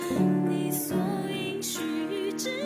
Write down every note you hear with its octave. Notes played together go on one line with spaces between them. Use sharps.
C4
D3 F#3 A3 D4
D3 F#3 A3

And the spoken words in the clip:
你所应许之